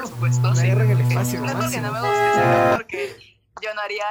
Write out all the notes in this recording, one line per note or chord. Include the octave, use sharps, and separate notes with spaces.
B2
G#4 E5 G#5
A2 C3 A#3 C4 F4 D#5